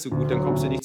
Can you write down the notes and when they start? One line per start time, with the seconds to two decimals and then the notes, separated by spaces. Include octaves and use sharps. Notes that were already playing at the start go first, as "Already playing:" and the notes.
0.12 D2
0.31 D3 F#3
0.50 D2